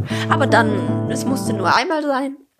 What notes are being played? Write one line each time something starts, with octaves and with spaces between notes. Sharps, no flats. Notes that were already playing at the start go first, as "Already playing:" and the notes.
A2
A2
D4
B3
A2
A2
G3
A2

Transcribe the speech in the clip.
Aber dann, es musste nur einmal sein.